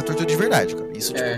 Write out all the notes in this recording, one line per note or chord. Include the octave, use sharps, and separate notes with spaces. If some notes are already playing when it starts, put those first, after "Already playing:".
Already playing: E3 B3 A4
D#3 F#3 B3 G4